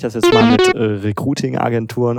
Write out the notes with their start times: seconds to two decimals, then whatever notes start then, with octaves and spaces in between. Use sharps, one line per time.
0.23 F4
0.32 A4
0.41 A#3
0.50 B3
0.59 F#4